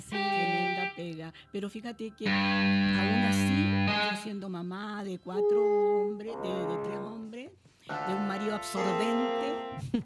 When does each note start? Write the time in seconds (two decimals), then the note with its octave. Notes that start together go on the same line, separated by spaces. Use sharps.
0.12 G4
2.26 G2
3.87 G#3 D#5
5.34 G#4
6.27 C#2
7.90 D2 D3 F4 A4 E5
8.77 A#3 C4 G#4 A4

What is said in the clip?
Sí. Tremenda pega. Pero fíjate que aún así, yo siendo mamá de cuatro hombres, de, de tres hombres, de un marido absorbente